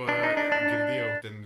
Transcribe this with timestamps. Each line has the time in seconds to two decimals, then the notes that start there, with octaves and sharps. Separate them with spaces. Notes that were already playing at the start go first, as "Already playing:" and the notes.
0.09 D4
0.24 D#4
0.37 D4
0.52 D4